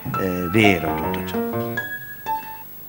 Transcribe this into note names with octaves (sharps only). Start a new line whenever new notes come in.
E6
F5
D#2
F#2
A#3
A#2
G#6
A5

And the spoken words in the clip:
eh, vero tutto ciò.